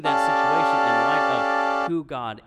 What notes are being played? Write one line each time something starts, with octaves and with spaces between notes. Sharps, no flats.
C#4 G4 A4 D5 F5 A5